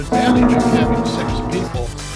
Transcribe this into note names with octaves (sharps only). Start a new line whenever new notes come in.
A2 B3
B1 B3
B1 A#3
B3
B1 A#3
A2 B3
A#3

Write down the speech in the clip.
advantage of having six people